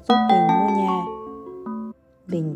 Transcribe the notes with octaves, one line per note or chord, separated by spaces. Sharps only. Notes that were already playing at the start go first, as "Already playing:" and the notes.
A3 F#5
A4 G5
C#4 A5
F#4 A5
A3 C#6
A4
C#4
F#4
A3